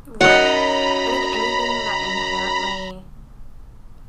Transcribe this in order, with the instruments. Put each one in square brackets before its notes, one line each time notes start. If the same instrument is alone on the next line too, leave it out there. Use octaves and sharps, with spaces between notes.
[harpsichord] F#2 D#4 [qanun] F#5 [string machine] A#5 B5